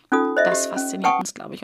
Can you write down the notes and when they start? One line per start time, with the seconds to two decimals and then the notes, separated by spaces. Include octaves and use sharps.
0.12 C#4 D#4 F4 A4 D#6
0.37 C5 D#5 E5
0.52 G4
0.76 C#4
1.04 B4 F#5 G5 A5 C#6 D#6